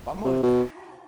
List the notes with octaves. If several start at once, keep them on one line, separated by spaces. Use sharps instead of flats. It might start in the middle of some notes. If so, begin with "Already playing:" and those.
C3
B2